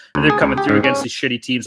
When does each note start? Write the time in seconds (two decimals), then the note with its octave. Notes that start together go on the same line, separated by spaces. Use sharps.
0.15 D2
0.30 G#4
0.41 C#2
0.58 G4
0.69 G#2
0.84 C#4